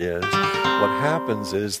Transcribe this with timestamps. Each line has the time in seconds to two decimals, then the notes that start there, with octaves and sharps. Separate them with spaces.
0.22 G4
0.33 G3
0.43 G3
0.54 A#4
0.64 C4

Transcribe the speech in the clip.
is what happens is